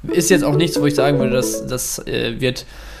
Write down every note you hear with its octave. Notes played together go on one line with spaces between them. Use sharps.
E4 A4
D4
F#4 A4
D4 B4
F#4 A4
B4
A3 C#5
B4
E4 A4
C#5